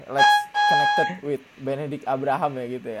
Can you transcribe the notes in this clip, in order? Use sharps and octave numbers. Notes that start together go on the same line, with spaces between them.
G#5
G#5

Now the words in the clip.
Let's connected with Benedict Abraham ya gitu ya.